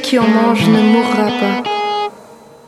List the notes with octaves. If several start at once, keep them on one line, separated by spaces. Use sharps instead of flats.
G#3
E3
B3
B3
G#4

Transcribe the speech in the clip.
qui en mange ne mourra pas.